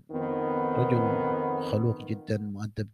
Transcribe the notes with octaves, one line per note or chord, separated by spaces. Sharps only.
F2 D#3 B3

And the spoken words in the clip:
فرجل خلوق جدا مؤدب